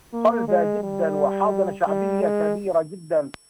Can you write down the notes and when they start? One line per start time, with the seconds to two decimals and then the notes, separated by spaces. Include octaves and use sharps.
0.13 A#3
0.48 G#3
0.83 G3
1.87 G3
2.21 G#3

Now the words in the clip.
صلبة جدا وحاضنة شعبية كبيرة جدا